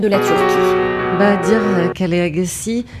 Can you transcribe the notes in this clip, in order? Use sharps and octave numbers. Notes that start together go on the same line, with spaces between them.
B2 G#4
G4
F#3
F#4
F#3 G4
B2
B2 F#4
F#3 G4
F#3 A#4
B2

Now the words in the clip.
de la Turquie. Badir Agassi,